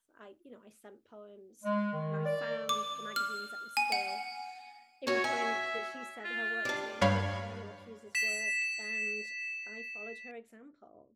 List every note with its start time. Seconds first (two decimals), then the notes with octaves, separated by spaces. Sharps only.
1.64 G#3
1.93 D#3
2.26 D5
2.69 D6
3.16 F6
3.77 G#5
3.92 F#5
5.07 C#4 E4 F#4 C#5
5.24 E5 G#5
6.25 F4
6.65 G3 D4
7.01 G2 G3 C#5 F5 B5 F6
8.15 B6 E7